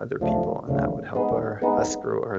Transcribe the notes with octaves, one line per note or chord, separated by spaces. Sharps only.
D2 C#3 F3 A3 D4
D2 C#3 F3 A3 D4
G#3 B3 D#4 G#4 B4
G#3 B3 D#4 G#4 B4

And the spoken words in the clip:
other people, and that would help our us grow our